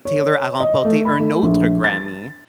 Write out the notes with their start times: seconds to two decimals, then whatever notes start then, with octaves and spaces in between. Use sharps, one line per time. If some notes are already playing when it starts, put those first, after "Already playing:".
0.05 C#5
0.60 D#5
0.85 A3
1.05 B5
1.19 A3
1.43 A#1
1.84 A6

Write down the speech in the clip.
Taylor a remporté un autre Grammy